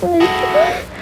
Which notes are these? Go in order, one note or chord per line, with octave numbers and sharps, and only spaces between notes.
E4 F#4 G#4 A4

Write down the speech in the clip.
nicht.